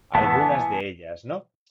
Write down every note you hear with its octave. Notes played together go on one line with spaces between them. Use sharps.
E3 B3 A5
G#5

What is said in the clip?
algunas de ellas, ¿no?